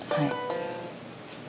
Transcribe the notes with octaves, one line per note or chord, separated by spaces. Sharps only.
B3 D4 D5
B4
F3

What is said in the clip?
はい。